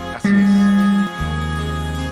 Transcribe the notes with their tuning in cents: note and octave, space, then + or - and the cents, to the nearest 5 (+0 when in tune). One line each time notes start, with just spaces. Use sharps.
G3 +30